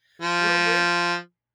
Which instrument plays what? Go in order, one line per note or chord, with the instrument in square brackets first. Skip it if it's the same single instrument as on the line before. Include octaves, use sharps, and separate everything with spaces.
[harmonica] F3